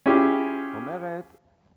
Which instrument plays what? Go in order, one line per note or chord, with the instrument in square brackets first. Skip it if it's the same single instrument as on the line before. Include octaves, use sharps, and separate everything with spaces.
[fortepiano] C#4 E4 F4 G4 G#4